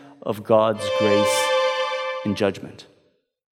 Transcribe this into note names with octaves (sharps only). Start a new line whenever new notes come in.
C5 D5 A5 C6 D6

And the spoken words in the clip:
of God's grace in judgment.